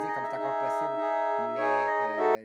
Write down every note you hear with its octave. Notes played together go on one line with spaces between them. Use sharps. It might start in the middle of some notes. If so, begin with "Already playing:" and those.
Already playing: D#4 G#4
D#5
E5
D#4 G#4
D#4 G#4
D#4 G#4 C#5
D#5
D#4 F#4 A4 E5